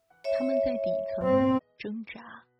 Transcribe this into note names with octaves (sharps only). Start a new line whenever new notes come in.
C#5 E5
C4